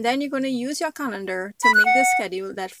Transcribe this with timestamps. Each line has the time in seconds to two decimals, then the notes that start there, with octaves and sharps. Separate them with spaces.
1.64 B5
1.74 F#6
1.85 F#5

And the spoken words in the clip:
then you're going to use your calendar to make the schedule that